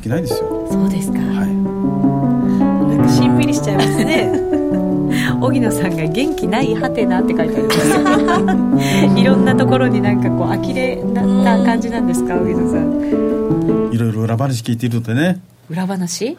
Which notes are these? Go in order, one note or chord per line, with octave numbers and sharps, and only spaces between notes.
B4
A4
E4
G3
G3
B3
G3
G3
G3
C#3
C#3
B3
G3
C#4
D3
B2
B2
D4
D3
G4
E4
F#4
F#4
D4
F#3
D3
B3
B2
D4
A4
E4
F#4
F#4
A3
E3
D5
B3
A3
A3
A3
A3
D4
A3
G3
B3
C#3
G3
F#3
A3
B2
G4
B3
B2
E4
E4
F#3
B4
G3
G3
C#5
B3
B3
B3
F#4
A3
B3
D4
D4
A3
A3
E3
A3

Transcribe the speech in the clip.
気ないですよ。そうですか。はい。なんかしんみりしちゃいますね。荻野さんが元気ないはてなって書いてあります。いろんなところになんかこう、呆れなった感じなんですか、荻野さん。いろいろ裏話聞いているとね、裏話？